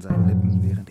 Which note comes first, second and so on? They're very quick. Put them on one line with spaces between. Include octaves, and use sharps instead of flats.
F3 A2 F#2 F#3